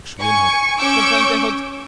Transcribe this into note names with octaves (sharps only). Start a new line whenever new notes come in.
G#5 C#6 C#7
C#4 C#6 D6 E6 G6 D7